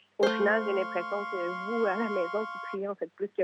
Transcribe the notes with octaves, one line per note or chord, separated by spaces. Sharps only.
A3 C5 F5 C6 C#6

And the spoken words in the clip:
au final, j'ai l'impression que vous, à la maison, qui priez, en faites plus que